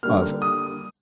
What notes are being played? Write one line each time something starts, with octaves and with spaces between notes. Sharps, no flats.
D3 G3 A#3 F6
D#6